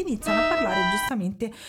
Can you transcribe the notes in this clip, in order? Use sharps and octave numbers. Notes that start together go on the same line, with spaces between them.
D#4 E5
G5 B5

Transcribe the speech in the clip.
Iniziano a parlare giustamente